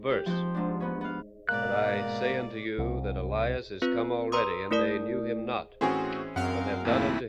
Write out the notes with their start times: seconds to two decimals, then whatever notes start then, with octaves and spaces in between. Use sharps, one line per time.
0.10 G4
0.26 F3 C4 G6
0.55 G#2 D4
0.80 B3 C#4
1.01 B3 F5
1.49 G#2 B2 A#3 D5 F#6
2.78 C2
3.82 C4 F4 B4
4.32 B4 A#5 C6 D#6
4.71 A3 E4 A#4 D5 D#6
5.81 A2 E3 C4 C#4 F#4 G#4
6.36 F#2 C4 A#4 F5 F#5
6.85 D#2 A#2 A3 C4 E4